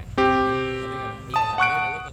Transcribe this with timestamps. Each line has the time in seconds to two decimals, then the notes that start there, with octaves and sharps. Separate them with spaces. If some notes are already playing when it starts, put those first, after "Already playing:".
0.18 C4 G4
1.34 A5 D#6
1.58 F#5 C#6 F#6 D7